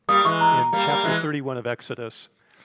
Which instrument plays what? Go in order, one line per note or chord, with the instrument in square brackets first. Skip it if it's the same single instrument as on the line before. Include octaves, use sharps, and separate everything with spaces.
[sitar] G3 A#3 [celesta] D#6
[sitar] E3 G#3 [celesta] C#6
[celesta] A#5
[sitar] G3 A#3
G3 A#3
E3 G#3